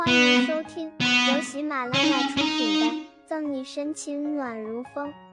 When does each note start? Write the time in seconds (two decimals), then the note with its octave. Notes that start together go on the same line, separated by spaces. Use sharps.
0.07 B3
1.01 B3
1.94 C#4
2.04 D#4
2.13 C#4
2.37 C#4
2.41 D#4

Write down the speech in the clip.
欢迎收听由喜马拉雅出品的《赠你深情暖如风》，